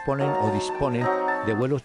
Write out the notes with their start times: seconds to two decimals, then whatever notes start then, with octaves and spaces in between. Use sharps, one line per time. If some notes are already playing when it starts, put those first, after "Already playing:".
Already playing: C5 A5
0.20 F#3 A#3 D#4 A#5
0.28 A5
0.35 A#5
0.47 A5
0.69 A5
0.75 G5
1.01 F#3 C4 D#4 A#5
1.28 A5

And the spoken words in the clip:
ponen o disponen de vuelos